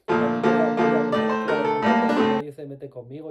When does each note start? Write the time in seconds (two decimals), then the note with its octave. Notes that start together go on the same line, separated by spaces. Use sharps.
0.08 A#2 F3 A3
0.43 D3 F3 A#3
0.77 D3 F3 A#3
1.12 A2 A3 D5
1.29 C5
1.48 D3 A3 A#4
1.64 A4
1.82 A2 G3 A#3
2.09 D4
2.16 A2 A3 C4